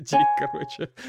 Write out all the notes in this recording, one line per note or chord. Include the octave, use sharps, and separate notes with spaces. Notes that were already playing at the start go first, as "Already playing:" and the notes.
C#5 G#5